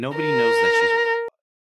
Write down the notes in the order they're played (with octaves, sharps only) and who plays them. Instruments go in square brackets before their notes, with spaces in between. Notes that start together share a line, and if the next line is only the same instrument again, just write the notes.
[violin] A#4